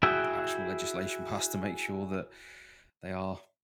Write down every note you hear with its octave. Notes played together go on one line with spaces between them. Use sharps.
E4 F#4 G#4 E5 G5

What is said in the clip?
actual legislation passed to make sure that they are